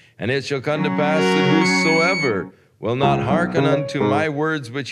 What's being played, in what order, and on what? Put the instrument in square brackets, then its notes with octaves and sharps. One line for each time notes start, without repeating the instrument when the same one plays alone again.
[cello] F#3 C#4
[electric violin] F#4 A#4
C#7
[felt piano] C#2
B1
C#3
C#5
G#2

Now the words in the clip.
And it shall come to pass that whosoever will not hearken unto my words which